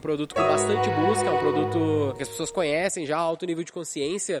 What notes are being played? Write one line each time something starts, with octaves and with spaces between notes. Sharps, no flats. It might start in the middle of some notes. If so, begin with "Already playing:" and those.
G#2 F#4 A#4 B4 C#5 E5 D#6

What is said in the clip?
produto com bastante busca, um produto que as pessoas conhecem já, alto nível de consciência,